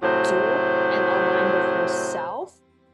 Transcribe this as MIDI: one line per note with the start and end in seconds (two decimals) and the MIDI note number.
0.03 2.31 45
0.03 2.31 48
0.03 2.31 54
0.03 2.31 72